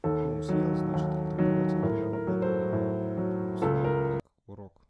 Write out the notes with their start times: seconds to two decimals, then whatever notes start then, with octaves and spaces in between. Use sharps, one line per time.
0.04 D#2 A4
0.49 D#3 F#3
0.94 D#2
1.38 D#3 F#3
1.83 A2 A#4
2.13 A#4
2.27 F#3
2.42 A4 C5
2.73 A2
3.17 F#3
3.62 C#2 A4
3.84 A#4